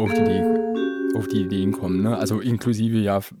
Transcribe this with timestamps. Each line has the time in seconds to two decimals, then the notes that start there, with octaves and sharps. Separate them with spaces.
0.06 A#3 G#4 A4 F5
0.75 C#4 F#4 G4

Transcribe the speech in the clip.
auf die, Idee, auf die Ideen kommen. Ne? Also inklusive ja,